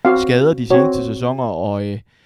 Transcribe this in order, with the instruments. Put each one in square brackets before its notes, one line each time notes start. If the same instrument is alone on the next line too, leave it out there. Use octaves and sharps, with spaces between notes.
[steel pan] C4 F#4 F5
C4 F#4 C#5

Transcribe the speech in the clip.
skader de seneste sæsoner, og øh,